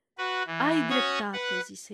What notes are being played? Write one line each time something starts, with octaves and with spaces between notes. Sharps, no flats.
F#4 B4
E3
C#4 F#4 C#5 C#6 D#6
B4 F#5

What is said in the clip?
Ai dreptate, zise